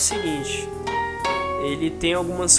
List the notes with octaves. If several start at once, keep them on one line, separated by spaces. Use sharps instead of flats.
G#4 G#5
A#4 A#5
C#5 C#6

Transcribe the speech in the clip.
seguinte, ele tem algumas